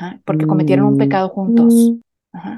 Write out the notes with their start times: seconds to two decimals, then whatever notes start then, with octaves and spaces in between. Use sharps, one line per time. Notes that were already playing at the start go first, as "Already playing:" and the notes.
0.29 D#3
0.68 C#3
1.48 A#3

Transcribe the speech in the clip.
porque cometieron un pecado juntos.